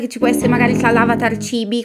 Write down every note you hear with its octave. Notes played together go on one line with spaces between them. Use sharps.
D2
E1 A2 D#3 G#3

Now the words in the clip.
che ci può essere magari tra l'avatar cibi,